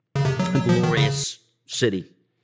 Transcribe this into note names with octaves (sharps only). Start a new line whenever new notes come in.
C#3
C3
F#3
F#3
F3
D#3
C#3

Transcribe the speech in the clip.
a glorious city.